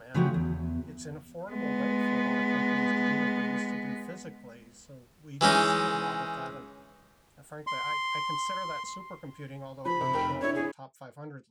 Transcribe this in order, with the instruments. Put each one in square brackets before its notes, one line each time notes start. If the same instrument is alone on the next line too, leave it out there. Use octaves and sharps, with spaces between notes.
[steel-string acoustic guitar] C#3 F3 A3 C#4 F#4 G4
E2
[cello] G#3 B3
[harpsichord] E3 G#3 C#4 D#4
[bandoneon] C6
[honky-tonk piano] F3 [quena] B5
[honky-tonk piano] C3
F1 A#4 G5
[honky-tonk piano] D4 E4 [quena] C#5
[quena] G#4